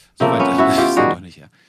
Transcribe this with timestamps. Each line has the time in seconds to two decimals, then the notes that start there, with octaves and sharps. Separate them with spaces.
0.20 C#3 F3 A3 A#3 C4
0.40 B3 C#4
0.58 E4 F#4
0.78 F4 G4
0.96 D#3 G3 F#4 G#4